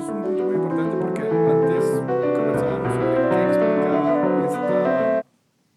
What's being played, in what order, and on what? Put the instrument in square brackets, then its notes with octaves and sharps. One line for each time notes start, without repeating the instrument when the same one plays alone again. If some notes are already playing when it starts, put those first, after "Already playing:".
Already playing: [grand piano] D3 E4
A3
[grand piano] D4 [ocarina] F#4
[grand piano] B3
E3
[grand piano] C4 [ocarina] E4
[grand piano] A3
[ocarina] F#4
[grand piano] F#3
[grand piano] A3 [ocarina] A4
[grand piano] E3
C3
C4
G3
C3
[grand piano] F#4 [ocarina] B4
[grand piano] D4
A3
C2
G3
B2
[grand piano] E4 [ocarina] C5
[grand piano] C4
[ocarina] D5
[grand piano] F#3
D4
A3
D3
[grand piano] D3 [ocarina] E5
[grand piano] B3 [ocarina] E5
[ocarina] D5
[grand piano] F#3 [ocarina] C5
[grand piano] D3 [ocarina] B4
[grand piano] B3
[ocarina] D5
[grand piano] F#3
[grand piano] C4 [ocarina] E5
[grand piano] A3